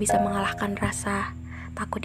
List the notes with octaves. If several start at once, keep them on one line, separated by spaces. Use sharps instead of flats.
G#4 C5 D#5 F5 G5 A#5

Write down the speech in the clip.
bisa mengalahkan rasa takut